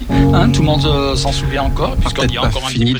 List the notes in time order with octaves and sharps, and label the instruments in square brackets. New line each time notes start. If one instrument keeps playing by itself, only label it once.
[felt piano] F#2 C#3 A#3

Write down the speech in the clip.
Hein, tout le monde euh, s'en souvient encore, puisqu'on y a encore fini un de